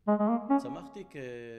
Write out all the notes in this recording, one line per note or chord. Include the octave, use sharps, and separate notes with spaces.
G#3
G#3
A#3
C#4